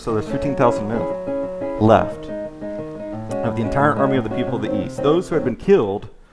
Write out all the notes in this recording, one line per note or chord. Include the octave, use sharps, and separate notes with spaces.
D#3
A3 C#4
F#3
C#4 E4 G#4
F#3
C#4 E4 G#4
F#3
C#4 E4 G#4
F#3
C#4 E4 G#4
D#3
G#3 D#4
D#3
G#3 D#4
D#3
G#3 D#4
D#3
G#3 D#4
A2
G#3 C#4 F#4
A2
G#3 C#4 F#4
A2
G#3 C#4 F#4
A2
G#3 C#4 F#4
C3
D#3 F#3 C4
C3
D#3 F#3 C4
C3
D#3 F#3 C4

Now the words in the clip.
So there's 15,000 men left of the entire army of the people of the east. Those who had been killed